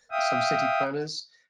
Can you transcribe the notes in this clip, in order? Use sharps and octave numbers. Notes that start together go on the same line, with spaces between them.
E5 F5 G5 D#6